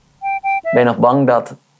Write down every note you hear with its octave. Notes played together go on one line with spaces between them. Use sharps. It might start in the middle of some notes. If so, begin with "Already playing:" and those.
G5
G5
E5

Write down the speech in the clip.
Ben je nog bang dat